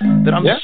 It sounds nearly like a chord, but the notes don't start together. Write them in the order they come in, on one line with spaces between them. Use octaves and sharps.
G#3 C4 D#3